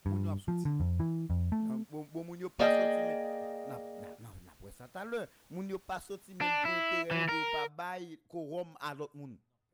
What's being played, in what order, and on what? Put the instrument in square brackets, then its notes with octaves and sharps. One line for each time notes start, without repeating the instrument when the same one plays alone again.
[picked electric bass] G2
F3
D3
F2
E3
F2
A3
[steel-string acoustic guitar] A#3 G#4 D5 D#5 G5
[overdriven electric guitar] D4
E4
E3
A#4